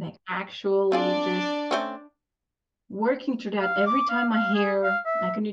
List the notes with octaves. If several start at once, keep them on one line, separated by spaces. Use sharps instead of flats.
C4 D4 F4 G#4 D5
A3 C4 C#4
F5
D6
F5
F5
G#4
F5
E5